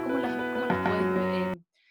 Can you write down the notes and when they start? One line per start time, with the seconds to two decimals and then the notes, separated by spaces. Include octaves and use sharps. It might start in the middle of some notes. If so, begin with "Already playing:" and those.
Already playing: B2 E4
0.09 B4
0.24 B3
0.39 B4
0.55 B4
0.70 F#2
0.86 F#2
1.00 F#3
1.16 F#3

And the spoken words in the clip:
¿Cómo las, cómo las puedes, eh,